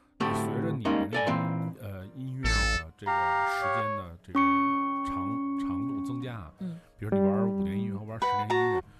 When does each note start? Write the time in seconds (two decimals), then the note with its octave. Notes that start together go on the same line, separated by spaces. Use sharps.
0.20 D2 A2 A3 C4 G4
0.85 G3 G#3 A#3 C#4 D#4
1.13 A4 D5 G#5
1.27 A#2 E3 C4
2.44 A1 A4
3.07 G4 F5 A#5
3.63 C#5
4.35 C#4 C#6 C#7
7.12 G3
8.22 B4 F#5
8.50 F#4 A5 A#5